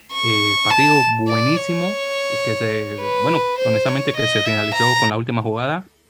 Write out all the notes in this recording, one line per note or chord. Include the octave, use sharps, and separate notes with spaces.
C#6
A5
D5
C#5
B4
C5
C#5
D#5
E5
A#5